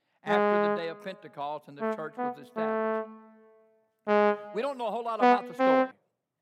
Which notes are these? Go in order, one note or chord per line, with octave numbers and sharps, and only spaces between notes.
G#3
A3
B3
A3
G#3
B3
C4